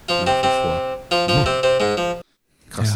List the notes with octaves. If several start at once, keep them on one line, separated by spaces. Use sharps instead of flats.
F3 F4
C3 C4
C3 C4
F3 F4
F3 F4
C3 C4
C3 C4
G#2 G#3
F3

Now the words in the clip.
nach wie vor. Krass.